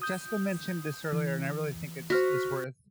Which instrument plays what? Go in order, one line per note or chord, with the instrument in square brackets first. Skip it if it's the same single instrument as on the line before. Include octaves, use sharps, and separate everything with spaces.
[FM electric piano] D#6 G6
E3
[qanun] F#4 [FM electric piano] C5 F6 B6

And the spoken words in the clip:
Jessica mentioned this earlier and I really think it's, it's worth